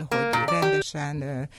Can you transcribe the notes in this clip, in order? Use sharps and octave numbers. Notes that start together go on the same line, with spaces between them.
A#3
A#2
D5
G4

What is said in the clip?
hogy rendesen